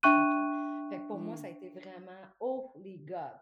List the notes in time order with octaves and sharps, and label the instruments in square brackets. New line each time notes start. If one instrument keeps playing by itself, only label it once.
[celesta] D4 E5 G5 C#6 F#6 D#7